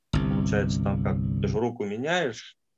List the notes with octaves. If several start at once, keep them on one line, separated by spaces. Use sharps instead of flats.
G1 C2